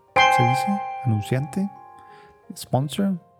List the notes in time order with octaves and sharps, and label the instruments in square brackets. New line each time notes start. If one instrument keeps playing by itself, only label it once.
[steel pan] C5 C6 [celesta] G5 [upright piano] G#5 D7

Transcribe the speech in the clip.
se dice, anunciante, sponsor,